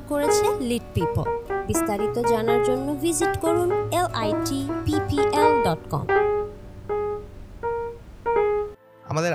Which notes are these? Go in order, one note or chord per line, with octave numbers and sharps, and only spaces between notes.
A#4
G#4
A#4
A#4
G4
E4
G#4
A#4
G#4
G4
G#4
G#4
D#4
E4
E4
G4
G#4
G#4
A#4
G4
G#4
G#4
A#4
A#4
G#4